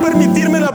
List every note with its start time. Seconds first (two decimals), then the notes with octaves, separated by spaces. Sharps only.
0.01 E4
0.08 B3
0.15 F#3
0.22 A3